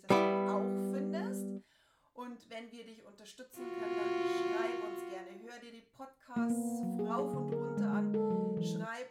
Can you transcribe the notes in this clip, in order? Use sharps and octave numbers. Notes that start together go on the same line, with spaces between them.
G3 B3 E4
F4 F#4
A#3
B3
F#3
G#4
G#4
D3
A#4
G#3
G#3
A4
F#3
E3